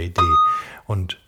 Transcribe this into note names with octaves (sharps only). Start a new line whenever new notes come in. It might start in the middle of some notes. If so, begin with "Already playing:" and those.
D#6